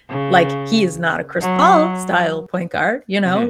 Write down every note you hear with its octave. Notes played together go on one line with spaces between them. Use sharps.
C#3
F#3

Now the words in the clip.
like he is not a Chris Paul style point guard, you know, mm-hmm.